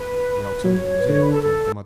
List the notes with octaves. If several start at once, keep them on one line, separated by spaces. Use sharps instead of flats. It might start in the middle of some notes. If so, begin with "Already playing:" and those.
Already playing: B4
F#3 C#5
B4
D3 C#5
B4
A4
A4